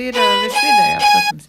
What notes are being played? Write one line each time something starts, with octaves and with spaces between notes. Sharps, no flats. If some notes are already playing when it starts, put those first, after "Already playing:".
B4
G#5
G#5